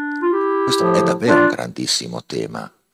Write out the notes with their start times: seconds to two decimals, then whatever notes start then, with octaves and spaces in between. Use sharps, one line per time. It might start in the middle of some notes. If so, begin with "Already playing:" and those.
Already playing: D4
0.21 F4
0.31 E4 G4
0.80 A2 F3
1.27 D4 F4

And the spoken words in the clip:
Questo è davvero un grandissimo tema